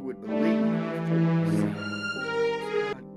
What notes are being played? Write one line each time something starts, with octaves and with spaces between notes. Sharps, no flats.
A3
E3
E3
G#2
F6
A#4
G#4